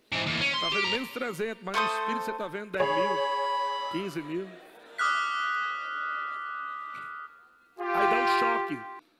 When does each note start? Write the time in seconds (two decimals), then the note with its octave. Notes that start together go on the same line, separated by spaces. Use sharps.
0.13 G#2 E3
0.26 D#2 E3
0.41 C#4
0.54 C6
0.72 G4
0.84 F2 A#5
1.74 A3 A4 C5 D#6
2.80 G#4 C#5 B5
4.98 D6 D#6 F6 F#6 B6
7.80 F4 G4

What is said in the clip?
Está vendo menos 300, mas no espírito você está vendo 10 mil, 15 mil. Aí dá o choque.